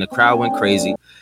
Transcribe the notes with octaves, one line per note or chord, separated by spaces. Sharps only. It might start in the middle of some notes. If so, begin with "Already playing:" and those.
Already playing: D#4
C4
F#3 C#4
C4
A2 D4
F3 C#4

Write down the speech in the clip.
The crowd went crazy.